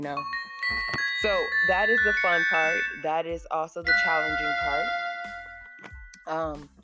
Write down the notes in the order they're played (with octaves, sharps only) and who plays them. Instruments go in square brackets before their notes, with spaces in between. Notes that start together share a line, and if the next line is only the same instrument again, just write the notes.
[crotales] C#6
A#6
B6
G#6
A6
F#6
C#7
G6
E7
[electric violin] F5 [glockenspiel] F#6 B6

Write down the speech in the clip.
know? So that is the fun part. That is also the challenging part. Um,